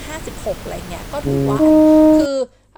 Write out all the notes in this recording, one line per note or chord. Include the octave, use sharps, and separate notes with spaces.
C#3
D#4